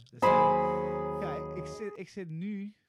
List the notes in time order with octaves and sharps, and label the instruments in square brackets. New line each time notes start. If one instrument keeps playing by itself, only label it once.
[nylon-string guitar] D#2 F#3 C5 [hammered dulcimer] G#4 B5